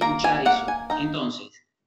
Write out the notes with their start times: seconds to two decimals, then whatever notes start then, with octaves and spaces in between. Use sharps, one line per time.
0.01 A#3 A#5
0.24 G#5
0.45 A#3 F#5
0.68 G#5
0.90 D#4 A#5